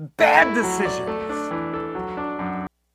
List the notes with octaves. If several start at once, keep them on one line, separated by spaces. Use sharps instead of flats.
A3
E4
F#3
D5
A3
D4
E3
A4
F#3
D4
F#2